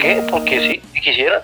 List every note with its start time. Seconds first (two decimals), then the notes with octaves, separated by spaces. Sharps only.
0.03 A#3 D#5
0.31 D#4
0.57 A#3